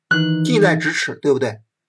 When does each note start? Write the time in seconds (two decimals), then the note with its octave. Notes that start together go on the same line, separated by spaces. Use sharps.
0.11 D#3 E3 D#4 F#6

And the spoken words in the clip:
近在咫尺，对不对？